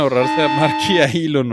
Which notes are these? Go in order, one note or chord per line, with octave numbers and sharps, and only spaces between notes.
D#4 A5